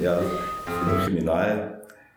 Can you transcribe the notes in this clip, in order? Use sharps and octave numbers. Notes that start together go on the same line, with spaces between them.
D#5
F2 D#6 F6
F#2 A#3 C#5 E5